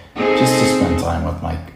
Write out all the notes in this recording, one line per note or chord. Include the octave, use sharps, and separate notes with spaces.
C4 D#4 G#4 A4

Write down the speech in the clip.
just to spend time with my